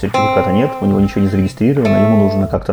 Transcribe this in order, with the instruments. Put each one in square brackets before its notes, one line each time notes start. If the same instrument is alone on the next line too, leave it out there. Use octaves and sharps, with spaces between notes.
[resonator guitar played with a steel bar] C4
A3